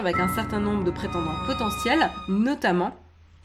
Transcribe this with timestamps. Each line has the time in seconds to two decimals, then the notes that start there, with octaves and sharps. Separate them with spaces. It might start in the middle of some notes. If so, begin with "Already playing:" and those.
0.13 C#2 F#2 B2 D3 F#3 E6 B6 C7
1.07 D#6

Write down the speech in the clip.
avec un certain nombre de prétendants potentiels, notamment